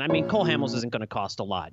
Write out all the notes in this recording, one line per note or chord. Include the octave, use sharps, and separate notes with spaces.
A#1 C#5
A#2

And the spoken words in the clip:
I mean, Cole Hamels isn't going to cost a lot.